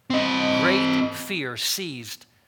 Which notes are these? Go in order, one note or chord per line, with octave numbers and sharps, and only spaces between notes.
C4 D#5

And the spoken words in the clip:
Great fear seized